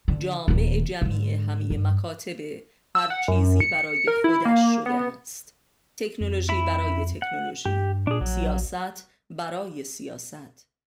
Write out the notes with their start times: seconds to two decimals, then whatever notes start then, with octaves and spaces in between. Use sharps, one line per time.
0.08 D3
0.48 D#1 D#3
1.02 G#2 D3
1.70 G2
2.95 E6
3.10 F#5
3.28 F#2
3.60 C#7
4.07 A#4
4.24 E4
4.45 A#3
4.86 B3
6.20 F2
6.49 E4 B5
7.22 F#5
7.65 G2 G4
8.07 A#2 D4 G#4
8.21 A#1 F#3